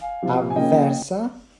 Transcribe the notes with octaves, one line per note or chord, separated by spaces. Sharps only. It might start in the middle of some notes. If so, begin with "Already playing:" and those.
Already playing: F5 G#5
C3 F3 C4 F4
G#5
C#3 F3 A#3 C#4 D#5 G5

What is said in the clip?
avversa